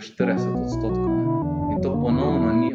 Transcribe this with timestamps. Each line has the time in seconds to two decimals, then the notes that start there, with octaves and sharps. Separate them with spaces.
0.20 F#3 C#4
0.37 B2 F#4
0.55 B1 B3
0.72 B1 E4
0.89 F#3 F#4
1.07 B2 E4
1.24 D3 E4
1.42 E2 D4
1.59 F#1 D4
1.76 F#1 F#3
1.94 D3 A#3
2.11 E2 E4
2.21 F#4
2.29 F#3 E4
2.46 A#2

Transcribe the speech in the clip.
40 odstotkov. Ne. In to ponovno ni